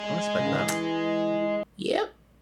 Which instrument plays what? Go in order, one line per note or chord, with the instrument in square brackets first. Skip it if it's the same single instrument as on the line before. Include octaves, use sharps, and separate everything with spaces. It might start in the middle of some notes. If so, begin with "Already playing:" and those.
Already playing: [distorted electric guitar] G#3
[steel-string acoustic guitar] C#3
D#3
E3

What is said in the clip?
I respect that. yep,